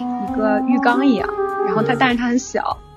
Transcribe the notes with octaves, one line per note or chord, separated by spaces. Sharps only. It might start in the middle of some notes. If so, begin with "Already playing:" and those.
Already playing: B3
C4
C#4
G4
G#4
G4
G#4
A4
A#4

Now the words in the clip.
一个浴缸一样，然后它、嗯但是它很小，